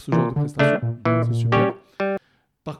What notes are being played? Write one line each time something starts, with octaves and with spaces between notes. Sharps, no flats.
A#2 E3
D3
C#3 A3 D4
A#2
A#2 E3
G3 C#4 G4 C#5
G3